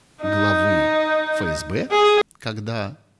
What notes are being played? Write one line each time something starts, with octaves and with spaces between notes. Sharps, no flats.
D#4
G#4